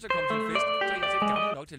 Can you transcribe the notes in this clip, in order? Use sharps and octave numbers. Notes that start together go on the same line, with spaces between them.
C5
A3
D5
G4
D5
G#3
D#5